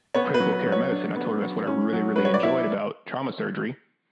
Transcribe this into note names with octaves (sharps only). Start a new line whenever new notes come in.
B3 C#5
B4
F#3
B4
F#3
C#5
D4
B3
F#3
C#4
F#3
F#3 B4
C#5
D5
E4 E5